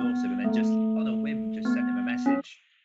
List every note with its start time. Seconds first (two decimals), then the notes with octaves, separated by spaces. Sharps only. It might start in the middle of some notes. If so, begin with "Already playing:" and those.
Already playing: B3
0.44 A3
1.65 B3
2.26 C#4